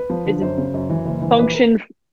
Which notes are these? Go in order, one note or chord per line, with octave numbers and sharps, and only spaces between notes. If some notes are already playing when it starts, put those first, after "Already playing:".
Already playing: B4
F3
D3
F#2 C5
C#3
F#2
E3
F#1
E3
A#1 B4
A#4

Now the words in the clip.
is function